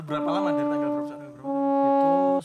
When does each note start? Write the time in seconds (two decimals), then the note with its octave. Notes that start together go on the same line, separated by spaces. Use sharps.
0.10 D4
1.46 C#4